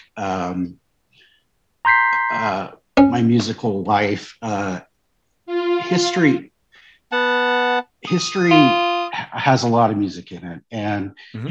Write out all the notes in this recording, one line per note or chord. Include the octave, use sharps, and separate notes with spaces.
A#5 C6 G6 B6 C7
C#4
F4
B3 F#5 A5
D#6
F4